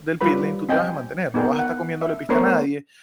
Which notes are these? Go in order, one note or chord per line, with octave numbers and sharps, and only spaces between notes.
G3 F4 G4 B4 C#5 B5
C4 D#5 G5 G#5
B3 D#4 G#4 A#4 G5
F#5
E5
A3 B3 D4 A#4 C5 C#5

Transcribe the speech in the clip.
del pit lane tú te vas a mantener, no vas a estar comiéndole pista a nadie,